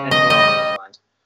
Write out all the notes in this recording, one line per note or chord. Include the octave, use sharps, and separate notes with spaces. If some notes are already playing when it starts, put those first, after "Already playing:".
Already playing: C#3
D#5
G3 D#5